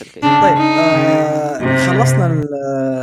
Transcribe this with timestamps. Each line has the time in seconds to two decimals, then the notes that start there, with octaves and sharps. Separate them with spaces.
0.23 C#3 D4
0.58 D#4
0.92 C#3
1.62 C3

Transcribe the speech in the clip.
طيب آه خلصنا